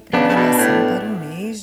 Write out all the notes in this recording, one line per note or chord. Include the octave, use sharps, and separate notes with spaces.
C#3 B3 D4
C#3
B2
A2